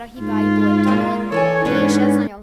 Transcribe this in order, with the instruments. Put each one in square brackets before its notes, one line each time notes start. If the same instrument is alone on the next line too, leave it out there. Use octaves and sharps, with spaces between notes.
[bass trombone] G#2 [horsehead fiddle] F4
[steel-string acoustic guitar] A#2 G#3 A#3
[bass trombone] E3 [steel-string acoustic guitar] A4 D5 G#5 [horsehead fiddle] C#5
[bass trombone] G#2 [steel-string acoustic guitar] B3 D4 B4 [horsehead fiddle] C#4